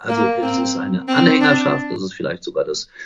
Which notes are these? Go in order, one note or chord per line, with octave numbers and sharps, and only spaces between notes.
A#3
C4
C4
D4